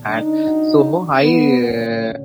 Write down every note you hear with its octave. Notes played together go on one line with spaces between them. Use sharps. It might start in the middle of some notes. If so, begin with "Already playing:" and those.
D#4
B3